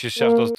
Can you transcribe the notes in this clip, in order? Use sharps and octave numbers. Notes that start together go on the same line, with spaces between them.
A#3